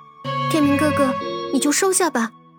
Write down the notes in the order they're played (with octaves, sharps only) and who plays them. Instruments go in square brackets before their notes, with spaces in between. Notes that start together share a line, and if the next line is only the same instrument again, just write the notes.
[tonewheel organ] C#3 B3 C5 [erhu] C#5
[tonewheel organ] G2 E3 G#3
C#4 F4 A#4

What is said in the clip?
：“天明哥哥，你就收下吧，